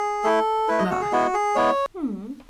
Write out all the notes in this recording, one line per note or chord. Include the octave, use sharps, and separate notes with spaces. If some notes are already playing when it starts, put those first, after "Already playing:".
Already playing: G#4
A3 E4 A4
A3 E4 B4
D#5
F#4
G#4
G#3 B3 E4 F#4
G#4
G#3 B3 E4 C#5